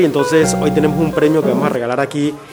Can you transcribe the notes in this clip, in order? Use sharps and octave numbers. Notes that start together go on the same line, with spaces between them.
B4
B1 F#3 F5 G5
C5
F#3 G3 A3 G#4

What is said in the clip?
Y entonces hoy tenemos un premio que vamos a regalar aquí